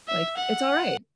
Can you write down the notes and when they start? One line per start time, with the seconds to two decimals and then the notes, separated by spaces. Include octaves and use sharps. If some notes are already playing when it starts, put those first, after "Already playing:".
0.08 E5
0.37 F#5